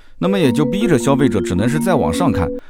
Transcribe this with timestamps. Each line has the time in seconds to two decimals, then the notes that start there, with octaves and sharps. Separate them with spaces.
0.24 B4
0.43 A#3
0.61 B4
0.81 F4
1.00 A#3
1.19 F4
1.38 F4
1.56 A#3
1.76 A#3
1.95 B4
2.14 C#4
2.33 B4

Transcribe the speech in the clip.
那么也就逼着消费者只能是再往上看。